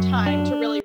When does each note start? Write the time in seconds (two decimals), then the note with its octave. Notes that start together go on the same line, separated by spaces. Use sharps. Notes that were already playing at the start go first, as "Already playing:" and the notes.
Already playing: F#2 F#3
0.26 D4